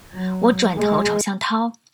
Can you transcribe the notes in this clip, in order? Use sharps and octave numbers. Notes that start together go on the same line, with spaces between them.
F#3
G#3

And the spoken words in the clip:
我转头朝向涛，